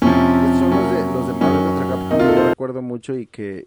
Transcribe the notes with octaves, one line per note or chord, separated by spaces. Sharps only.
F2 C3 F3 C#4
C3 F#3 A#3 C#4
F#2 D#3 F#3 C#4
C3 D#3 A#3 D#4
F4
A4
C5